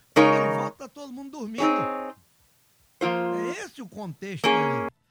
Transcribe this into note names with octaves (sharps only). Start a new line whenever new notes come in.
C#3 G#3 D#4 A#4 C#5
C4 D#4 G#4 C#5
F3 A#3 F4 C5
A#3 C#4 G#4